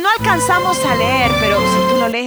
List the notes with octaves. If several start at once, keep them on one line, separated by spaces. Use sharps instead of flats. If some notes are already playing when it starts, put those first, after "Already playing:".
A1 A2 E3 B4 B5
D2 C3 G3 C5 C6
G1 F#2 E3 G3 C4
D2 C3 G3 B3 D5 D6
A2 F#3 A3 C4 C5 C6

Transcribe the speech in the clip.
no alcanzamos a leer, pero si tú lo lees